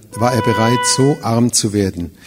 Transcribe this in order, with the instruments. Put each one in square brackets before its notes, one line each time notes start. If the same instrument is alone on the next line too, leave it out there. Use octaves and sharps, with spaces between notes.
[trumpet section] B4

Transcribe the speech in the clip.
war er bereit, so arm zu werden,